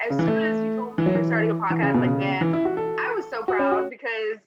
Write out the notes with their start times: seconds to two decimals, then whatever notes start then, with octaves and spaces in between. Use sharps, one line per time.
0.10 C#3
0.19 E3
0.28 A3
0.98 E3
1.06 F#3
1.15 E3
1.70 E3
1.82 C#3
1.94 B2
2.06 C#3
2.41 E3
2.53 E4
2.65 F#4
2.77 A4
3.48 F#4
3.59 C#4
3.72 F#4